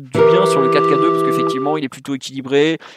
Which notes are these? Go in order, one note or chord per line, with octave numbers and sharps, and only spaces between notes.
E3 G4 A#4